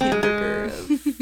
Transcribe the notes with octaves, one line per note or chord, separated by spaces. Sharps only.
C4
G#3
G#3